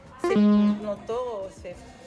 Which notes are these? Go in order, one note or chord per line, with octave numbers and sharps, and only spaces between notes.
F4
G4
G#3